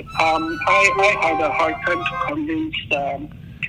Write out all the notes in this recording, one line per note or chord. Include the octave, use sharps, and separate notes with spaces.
E6
F#6
C6
G4
C#6
G5
F5
C#6
D#6
C5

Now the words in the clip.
um, I, I, had a hard time to convince um,